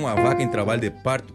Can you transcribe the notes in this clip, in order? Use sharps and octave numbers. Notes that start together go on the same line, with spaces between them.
B2 G#3 F4
B2 G#3